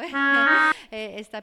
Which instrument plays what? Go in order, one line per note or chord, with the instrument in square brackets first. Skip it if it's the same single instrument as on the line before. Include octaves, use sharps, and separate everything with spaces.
[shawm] C#4
D#4